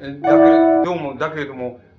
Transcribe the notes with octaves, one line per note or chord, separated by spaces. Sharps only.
E4 D5 F#5